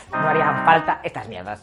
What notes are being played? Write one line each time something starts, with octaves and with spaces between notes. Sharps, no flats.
C3 G3 C4 D#4 D#5
D#4